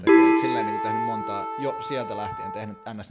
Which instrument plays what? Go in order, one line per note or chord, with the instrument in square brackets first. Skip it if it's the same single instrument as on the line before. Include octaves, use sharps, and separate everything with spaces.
[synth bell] E4 G4 [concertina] A4